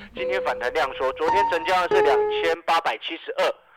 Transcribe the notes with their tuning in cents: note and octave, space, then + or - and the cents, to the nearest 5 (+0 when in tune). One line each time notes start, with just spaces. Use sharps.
B4 +45
A#5 -25
G#4 +25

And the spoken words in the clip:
今天反弹量说，昨天成交的是两千八百七十二。